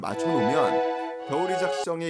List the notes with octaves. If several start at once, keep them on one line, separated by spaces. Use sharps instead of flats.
E4 B4 F#5 A5
G#4 C#5 F#5